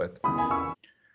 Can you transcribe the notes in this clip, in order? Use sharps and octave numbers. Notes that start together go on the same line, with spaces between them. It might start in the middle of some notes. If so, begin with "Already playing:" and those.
E2 C#3 E3 B5 D#6
G#5 B5
C#6 E6